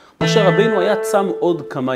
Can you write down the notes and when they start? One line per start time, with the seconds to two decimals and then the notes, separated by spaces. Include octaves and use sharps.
0.21 E3 A3